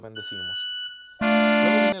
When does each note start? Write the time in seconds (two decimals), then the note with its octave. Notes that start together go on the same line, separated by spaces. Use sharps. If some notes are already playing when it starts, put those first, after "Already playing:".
0.16 F#6
1.21 A3 D4 F4